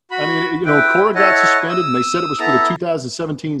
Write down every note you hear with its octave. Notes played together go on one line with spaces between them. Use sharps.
F#4 B5
E4 B4 G5
E4 A4 C#5 D#5 F#5
D#6 E6
B3 E4 A4 A#5